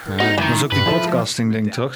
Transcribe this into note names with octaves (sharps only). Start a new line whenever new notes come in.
B3 D#4 F#4
C#2 D#3 E3
G2 B4
F3 E4 A4 E5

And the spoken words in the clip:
Dat is ook die podcasting ding, toch?